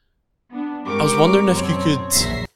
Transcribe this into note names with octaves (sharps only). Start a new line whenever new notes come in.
B3 D4
G#2 C4 G4 A#4 C#6 D6
F#2 B2 C4 C#5
A#1 D#2 F#3 E5 A#6 C7